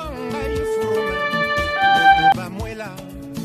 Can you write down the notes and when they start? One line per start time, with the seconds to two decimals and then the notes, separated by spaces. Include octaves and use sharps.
0.18 A4
0.97 D5
1.79 G5